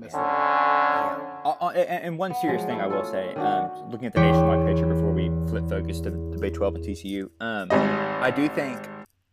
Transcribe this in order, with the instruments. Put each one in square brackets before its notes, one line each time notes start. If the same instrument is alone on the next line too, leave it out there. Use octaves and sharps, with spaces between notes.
[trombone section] F2 D3 C#4
[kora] B3
F3 F#3 G#3
A3 E4
C#4 F4 A4
D#3 D4 F#4
[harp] E2 E3 C#5 G5 D6 B6
[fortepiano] G#1 G#2 G3 D#5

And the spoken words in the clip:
misleading. Yeah. Uh, uh, and, one serious thing I will say, um, looking at the nationwide picture before we flip focus to the Big 12 and TCU, um, I do think